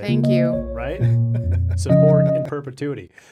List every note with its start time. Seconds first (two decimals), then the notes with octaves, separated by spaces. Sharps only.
0.08 C#3 A#3 F4
0.24 D#5
0.53 A#1 C#5
0.99 A#2 A#3
1.44 F2
1.89 C#3 F3 C#4 D#5
2.29 D#5